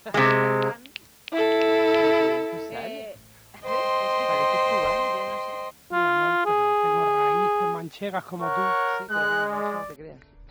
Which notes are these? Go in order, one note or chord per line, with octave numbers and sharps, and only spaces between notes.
C3 G#3
E4 A4
C5 D#5 G5 C6
F4
G#4
A#4 C#5 F#5 C#6
G#3 F#6
D5